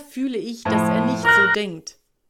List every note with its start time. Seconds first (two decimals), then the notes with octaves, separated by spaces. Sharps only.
0.65 A2 F3
1.25 A#4 F6 F#6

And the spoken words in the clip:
fühle ich, dass er nicht so denkt.